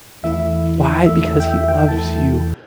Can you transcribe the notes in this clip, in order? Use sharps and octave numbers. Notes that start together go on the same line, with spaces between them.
E2 E3 A3 E4 E5
E2 E3 A3 E4 E5
E5
G5
E5
G5
E2 E3 A3 E4 A5